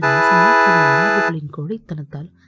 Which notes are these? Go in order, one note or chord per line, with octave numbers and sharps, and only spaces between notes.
E4 G#4 B4 A5